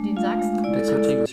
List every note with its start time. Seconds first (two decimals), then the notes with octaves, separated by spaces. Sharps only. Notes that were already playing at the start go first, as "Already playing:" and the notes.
Already playing: G#3 A3 D4
0.16 F4 F5
0.39 G#3
0.64 E4 D5
0.76 A4
0.88 E4 A4
0.99 D5